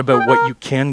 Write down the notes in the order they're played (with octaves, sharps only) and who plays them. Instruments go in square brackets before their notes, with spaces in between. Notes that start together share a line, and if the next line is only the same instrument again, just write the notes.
[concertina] G#4
G5
A#4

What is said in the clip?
about what you can